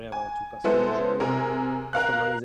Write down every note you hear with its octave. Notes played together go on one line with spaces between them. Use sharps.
G#5
G#3 B3 E4 A4 C5
C3 G#4 A#4
A#4 F5 F#6